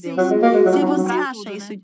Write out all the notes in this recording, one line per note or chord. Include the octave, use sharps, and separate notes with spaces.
F#3 F4
G#3
A#3 F#4
G#3
F#3 F4
F#3 D#4
F#3 F#4